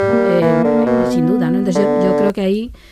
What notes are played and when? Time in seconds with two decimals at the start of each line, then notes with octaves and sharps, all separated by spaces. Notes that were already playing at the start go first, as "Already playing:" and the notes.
Already playing: G3
0.08 A#3
0.42 E3 A#3
0.65 D3
0.86 B2
1.09 B3
1.75 D3 B3